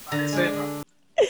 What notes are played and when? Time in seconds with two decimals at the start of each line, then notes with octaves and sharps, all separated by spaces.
0.12 D3 A#5
0.33 G#3 D4
0.53 D3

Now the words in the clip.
para que sepa.